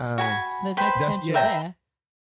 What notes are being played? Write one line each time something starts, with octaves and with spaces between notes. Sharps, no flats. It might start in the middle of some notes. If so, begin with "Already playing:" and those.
F#4 G#5 B5
B4 C5 G5 B5
B4 E5 G5 A#5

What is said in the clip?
Um, so there's no potential yeah, there.